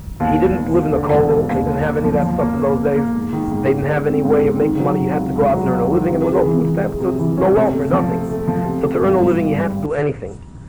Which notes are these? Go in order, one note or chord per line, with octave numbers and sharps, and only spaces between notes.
D#2
E1
D#2
D#2
D3
E1
E1
D#2
D#2
A#3
F3
F3
A#3
A#3
A#3
A#3
G#2
D#3
G#2
G#2
G#2
C4
G#2
C4
D#3
F#3
C3
C#2
C#2
F#3
C#2
D#3
C3
G#3
E3
E3
G#3
C3
E3
C#4
C3
A3
F3
A3
A3
F3
C3
A3
G#1
G2
G#1
G3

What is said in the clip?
He didn't live in the kollel. They didn't have any of that stuff in those days. They didn't have any way of making money. You had to go out and earn a living, and there was no food stamps, no welfare, nothing. So to earn a living, you had to do anything.